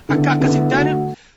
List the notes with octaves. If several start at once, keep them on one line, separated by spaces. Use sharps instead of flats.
D3 B3 E4 A4
D3 B3 E4 A4
D3 A3 F#4